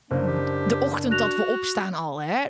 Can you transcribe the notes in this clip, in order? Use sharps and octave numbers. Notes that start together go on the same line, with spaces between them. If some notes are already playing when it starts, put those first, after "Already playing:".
F#1 A#3 D4 C5
G4
F#4 F#6 A#6 F7